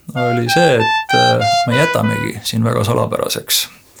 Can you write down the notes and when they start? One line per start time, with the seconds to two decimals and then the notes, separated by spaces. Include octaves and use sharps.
0.17 F5
0.48 G5
0.79 A5
1.09 G5
1.40 F5
1.71 B4
2.03 B4